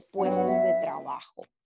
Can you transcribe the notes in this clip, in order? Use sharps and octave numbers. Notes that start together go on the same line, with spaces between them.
G2 F#3 B3 F#4 F#5
G5
F#5
E5